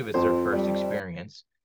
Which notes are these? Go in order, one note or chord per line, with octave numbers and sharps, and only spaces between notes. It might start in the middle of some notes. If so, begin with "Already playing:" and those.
F2 C5
G3